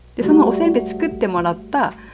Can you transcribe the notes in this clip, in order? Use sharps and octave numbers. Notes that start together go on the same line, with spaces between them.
G3 A3 F#4